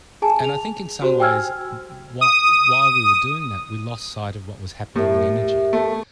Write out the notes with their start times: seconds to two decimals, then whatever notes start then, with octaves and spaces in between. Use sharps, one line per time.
0.22 G#4 G#5 A5
0.44 F7
1.02 F#4 G4 C5
1.20 G5 G#5 E6 F6 G#6
2.21 D#6
4.96 A2 G4 A#4 E5
5.73 A3